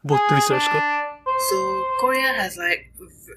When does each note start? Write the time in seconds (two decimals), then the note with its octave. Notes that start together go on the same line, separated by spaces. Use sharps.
0.12 G#4
0.52 D4
1.27 C5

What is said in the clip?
Both रिसर्चको so Korea has like